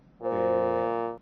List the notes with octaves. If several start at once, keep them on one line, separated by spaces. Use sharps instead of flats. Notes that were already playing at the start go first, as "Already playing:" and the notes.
A#2 C5